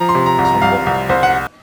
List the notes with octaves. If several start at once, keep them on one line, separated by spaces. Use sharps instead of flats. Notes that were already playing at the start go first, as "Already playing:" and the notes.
Already playing: F3 A#5
C6
C3
A#5
C2
A#5
C2 F5
C2
C2 C5
F#5